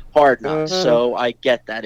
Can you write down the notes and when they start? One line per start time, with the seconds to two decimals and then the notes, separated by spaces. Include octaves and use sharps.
0.44 C#3
0.48 D#3
0.70 F#3
0.84 D#3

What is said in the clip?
Hard Knocks, so I get that.